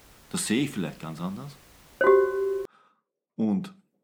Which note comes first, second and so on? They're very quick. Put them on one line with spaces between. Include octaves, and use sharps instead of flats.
C5 F#4 G4